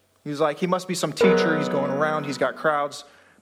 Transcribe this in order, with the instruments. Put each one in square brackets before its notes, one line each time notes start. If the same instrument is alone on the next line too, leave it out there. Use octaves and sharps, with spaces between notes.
[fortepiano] F#3 G#3 B3 [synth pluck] A#4